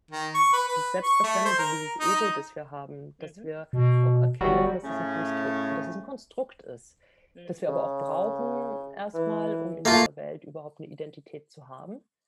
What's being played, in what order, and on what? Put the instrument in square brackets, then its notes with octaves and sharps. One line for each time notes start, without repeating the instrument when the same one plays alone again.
[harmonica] D#3
C#6
B4
B4
C#6
A3
C5
A#4
D#4
D#4
[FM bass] B2
[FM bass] G1 [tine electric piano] F#3 G3 F#4
[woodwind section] A2 C#3 A3 C#4
[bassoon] C#3
E3
[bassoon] A3 [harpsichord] A#3 F4